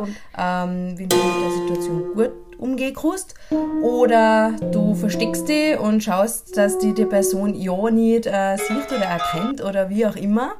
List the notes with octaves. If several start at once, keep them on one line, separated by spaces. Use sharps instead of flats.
F3
D#4
F3
E4
F#4
G#4 A4 F#5
E5 A5 C#6 E6
E5 F5 G#5
G#5
B4 F5 D#6 E6
A4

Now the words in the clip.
Und ähm, wenn du mit der Situation gut umgehen kannst. Oder du versteckst dich und schaust, dass die, die Person ja nicht äh, sieht oder erkennt oder wie auch immer.